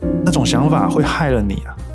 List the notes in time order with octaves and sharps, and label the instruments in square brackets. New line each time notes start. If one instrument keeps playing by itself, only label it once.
[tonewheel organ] E3 F3 C4 D4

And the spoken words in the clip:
：“那种想法会害了你啊！